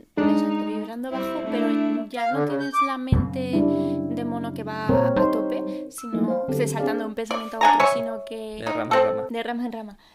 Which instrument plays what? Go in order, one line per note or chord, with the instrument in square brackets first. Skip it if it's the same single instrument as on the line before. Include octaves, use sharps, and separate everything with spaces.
[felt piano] G#3 [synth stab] D4 [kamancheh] D#4
[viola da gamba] G3 C4 E4
A3 D4 E4
[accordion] F5
D3
C#3
G6
D6
[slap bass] F#2 C#3 C4
[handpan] G3 D4 E4
[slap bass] A#2 G3 [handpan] C4 A#4 C#5
[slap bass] G3 [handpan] D#4 C5
[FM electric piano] E6
F3 F#3 A3 A#3 D#4 E4
C5 F5
D3 F#3 B3 C4 G4 A4
C4 D4 G#4 D5 F5 A5
[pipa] D5
D4 G#5 A#5
C#5 E5 G#5 C#6
D#4
C4 A4